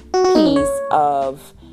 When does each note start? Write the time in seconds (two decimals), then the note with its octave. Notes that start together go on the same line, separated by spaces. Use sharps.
0.14 F#4
0.24 F#4
0.35 D#4
0.46 C#4
0.56 C#5